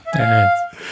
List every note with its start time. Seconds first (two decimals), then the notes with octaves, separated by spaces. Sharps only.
0.06 E5
0.13 G#5
0.19 F5